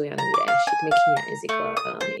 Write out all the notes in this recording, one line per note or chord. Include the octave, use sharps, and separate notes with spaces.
A#5
D6
F5
G#5
F5
A#5
A3
D#6
C5